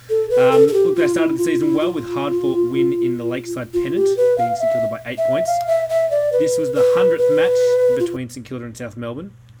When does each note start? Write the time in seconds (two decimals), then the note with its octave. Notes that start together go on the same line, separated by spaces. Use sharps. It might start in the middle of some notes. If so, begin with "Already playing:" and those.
0.09 A4
0.30 B4
0.52 A4
0.68 A4
0.74 G4
0.96 F4
1.16 E4
1.38 F4
1.60 E4
1.80 F4
3.74 F4
3.96 G4
4.17 B4
4.38 F5
4.60 E5
5.18 E5
5.46 F5
5.67 E5
5.89 E5
6.11 D5
6.33 B4
6.75 B4
7.18 B4
8.00 F4